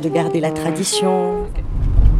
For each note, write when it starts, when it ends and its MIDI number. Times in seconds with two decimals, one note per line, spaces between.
0.10 0.35 67
0.46 0.76 51
0.93 1.44 68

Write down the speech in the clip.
de garder la tradition.